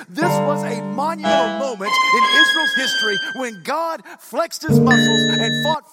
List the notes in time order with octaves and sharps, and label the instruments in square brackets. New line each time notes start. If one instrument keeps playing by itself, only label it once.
[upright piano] D3 F5 A#5 [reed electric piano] G3
[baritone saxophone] E3 [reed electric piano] G#3 F5 [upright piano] E5 F#7
[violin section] C6
G#6
G6
[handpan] D3 G#3 A#3
[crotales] A6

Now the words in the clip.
This was a monumental moment in Israel's history when God flexed his muscles and fought